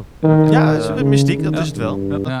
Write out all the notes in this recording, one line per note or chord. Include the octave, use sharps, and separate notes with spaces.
D#3
C#3
D#3
G2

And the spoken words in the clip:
Ik vind het echt, ja, het is een mystiek, dat ja. is het wel. Ja. Dat ja.